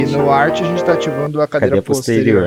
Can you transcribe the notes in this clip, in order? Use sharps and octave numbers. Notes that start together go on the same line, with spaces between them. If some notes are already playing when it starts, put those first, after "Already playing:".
Already playing: F2 D#3 A#3 F4 A4
G4 A#4
D#5
D5
C5
A#4 D5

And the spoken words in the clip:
E no arte a gente está ativando a cadeira cadeia posterior.